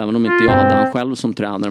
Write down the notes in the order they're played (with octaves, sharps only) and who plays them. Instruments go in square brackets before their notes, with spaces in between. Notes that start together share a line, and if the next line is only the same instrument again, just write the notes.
[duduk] F4
[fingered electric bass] G2 B2 [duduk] C4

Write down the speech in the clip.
Även om inte jag hade han själv som tränare.